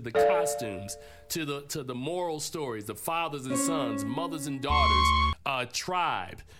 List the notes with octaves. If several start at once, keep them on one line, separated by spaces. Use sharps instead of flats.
A4 D5 F5
C#4 C5 C#5
D2 C6 C#6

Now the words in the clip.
the costumes, to the to the moral stories, the fathers and sons, mothers and daughters, uh, tribe,